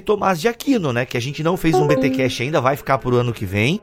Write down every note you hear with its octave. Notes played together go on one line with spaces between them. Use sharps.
F#4
A4
C5
C4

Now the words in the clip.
Tomás de Aquino, né? Que a gente não fez um BTcast ainda, vai ficar pro ano que vem.